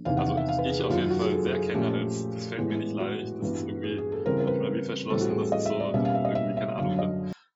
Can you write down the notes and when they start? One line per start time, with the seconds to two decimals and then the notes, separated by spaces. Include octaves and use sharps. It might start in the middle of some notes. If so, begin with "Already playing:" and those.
0.05 E2 C3 D#3 F5
0.17 F#5
0.27 F5
0.37 E5
0.49 F5
0.59 B4
0.69 G#4
0.79 G4
0.90 F#2 D#3 F#3 F4
1.01 F4
1.11 F#4
1.21 G#4
1.32 A4
1.47 A4
1.53 G#4
1.73 A#2 F3 A3 C#4 G4
2.58 A2 E3 G#3 B3
3.00 F#4
3.42 G2 E3 G3 B3
3.84 G#4
3.98 G#4
4.12 A4
4.26 C#3 E3 G3 C4 A#4
4.40 A#4
4.47 B4
5.10 A2 E3 G3 C4 A4
5.21 F#4
5.30 G#4
5.41 A4
5.52 D#5
5.66 E5
5.80 D5
5.94 B2 G3 A#3 C#4 E5
6.05 F5
6.15 E5
6.25 D#5
6.35 E5
6.57 E5
6.78 F#2 D3 F#3 F5
6.99 D#5